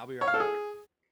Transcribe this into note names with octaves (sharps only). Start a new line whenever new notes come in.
C#5
F5
A4
G#4